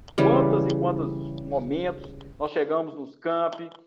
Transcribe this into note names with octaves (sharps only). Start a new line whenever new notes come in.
C#3 E3 G3